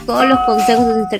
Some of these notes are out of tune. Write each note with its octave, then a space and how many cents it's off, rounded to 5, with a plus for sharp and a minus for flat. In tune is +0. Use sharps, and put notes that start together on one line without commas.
F#5 +0 D#6 +40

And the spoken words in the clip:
todos los consejos de nuestra